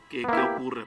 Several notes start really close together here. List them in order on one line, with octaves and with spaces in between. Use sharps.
B3 A#3 E4 G4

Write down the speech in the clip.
qué, qué, ocurre.